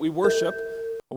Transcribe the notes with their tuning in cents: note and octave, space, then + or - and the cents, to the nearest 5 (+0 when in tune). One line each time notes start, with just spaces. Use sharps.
A#4 -45